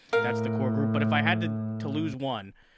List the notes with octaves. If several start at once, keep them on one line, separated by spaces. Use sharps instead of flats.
A2 A#4 F5